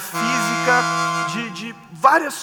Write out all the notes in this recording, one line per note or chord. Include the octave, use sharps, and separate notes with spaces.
E3 F5 C6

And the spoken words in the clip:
física, de, de várias